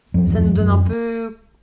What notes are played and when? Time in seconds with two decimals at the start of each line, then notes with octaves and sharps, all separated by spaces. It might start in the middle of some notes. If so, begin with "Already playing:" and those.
0.14 F2
0.30 E2
0.37 F2
0.60 F#2